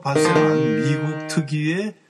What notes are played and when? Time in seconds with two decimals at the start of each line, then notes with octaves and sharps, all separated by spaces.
0.15 D#3
0.25 F3
0.35 D#3